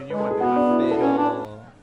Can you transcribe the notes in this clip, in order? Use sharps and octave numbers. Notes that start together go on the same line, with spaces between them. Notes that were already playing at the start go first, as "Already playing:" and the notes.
Already playing: C#5
G#3 B4
A4
G#4
B3 F#4
D4
E4
F#4
A4
C#4 B4
D4